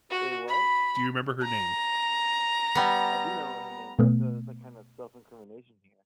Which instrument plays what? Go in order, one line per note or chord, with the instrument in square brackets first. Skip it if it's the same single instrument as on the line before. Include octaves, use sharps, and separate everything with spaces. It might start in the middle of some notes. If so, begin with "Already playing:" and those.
[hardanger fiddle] F#4
B5
[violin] A#5
[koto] G3 B3
[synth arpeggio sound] B2 A3 B3